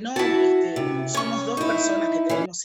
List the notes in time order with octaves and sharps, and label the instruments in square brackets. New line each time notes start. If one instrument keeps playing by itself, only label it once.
[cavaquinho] E4 A5 [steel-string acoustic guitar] F#4
[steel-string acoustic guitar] C3
[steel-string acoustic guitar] C#4 [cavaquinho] C#5 C#6
[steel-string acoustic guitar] D#4 E4
E3 C#4